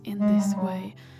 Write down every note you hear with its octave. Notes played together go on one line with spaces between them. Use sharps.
G#3
G3
F#3